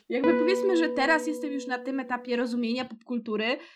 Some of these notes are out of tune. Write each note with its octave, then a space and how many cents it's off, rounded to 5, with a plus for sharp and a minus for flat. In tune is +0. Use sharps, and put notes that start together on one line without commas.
A#3 +45 B4 +0